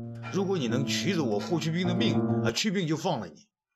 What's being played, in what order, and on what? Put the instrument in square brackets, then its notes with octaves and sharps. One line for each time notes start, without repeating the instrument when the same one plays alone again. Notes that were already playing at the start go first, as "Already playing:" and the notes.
Already playing: [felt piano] A#2
A2
A#2
A2
A#2
A#2